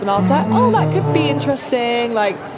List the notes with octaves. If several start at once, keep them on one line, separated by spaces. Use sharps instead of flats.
A2 F#3
A2 A3
A#2 D#3
A#2 D3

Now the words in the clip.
And I was like, "Oh, that could be interesting." Like